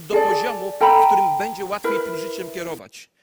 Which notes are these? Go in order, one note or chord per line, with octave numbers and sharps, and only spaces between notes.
G#4 A4 D5
A4 G5 A#5 B5
E4 A#4 B4